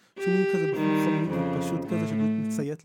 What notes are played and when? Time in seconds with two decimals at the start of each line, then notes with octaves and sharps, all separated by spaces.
0.19 G4
0.76 D#3 G3
1.30 F2 C#3
1.86 A2 A3
2.17 A3